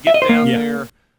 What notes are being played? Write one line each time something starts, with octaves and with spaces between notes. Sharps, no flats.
E5
D#5
C5
A#3